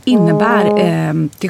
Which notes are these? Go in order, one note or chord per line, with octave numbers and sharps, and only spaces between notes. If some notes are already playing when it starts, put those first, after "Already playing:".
G#3
G#3